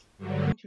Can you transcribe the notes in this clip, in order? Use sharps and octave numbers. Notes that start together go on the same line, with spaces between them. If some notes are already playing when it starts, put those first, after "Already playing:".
G2 D3 F#3